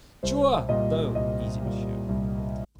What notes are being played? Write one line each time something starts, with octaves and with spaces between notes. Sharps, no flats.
C2 C5
A#2 G3 D#5
C2 D#5
A#2 G3
C2